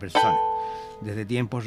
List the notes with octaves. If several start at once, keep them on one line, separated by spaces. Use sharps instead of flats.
A4 B4 G5 B5